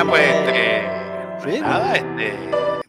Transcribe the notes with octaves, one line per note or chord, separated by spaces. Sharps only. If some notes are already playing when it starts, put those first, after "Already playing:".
Already playing: F#2 E3 G4 B4
E5
B4 D5
C5 E5
E2 C3 E3
B4 D5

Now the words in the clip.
Así pues, que- este, no nada, ¿no? este,